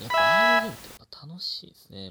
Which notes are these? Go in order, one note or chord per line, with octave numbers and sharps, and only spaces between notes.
E5 G#5 B5